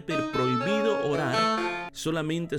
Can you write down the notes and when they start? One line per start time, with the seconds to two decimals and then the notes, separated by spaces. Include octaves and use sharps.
0.11 D#4
0.34 A4
0.60 C#4
1.12 E3
1.33 A3
1.57 F3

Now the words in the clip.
pedir prohibido orar, solamente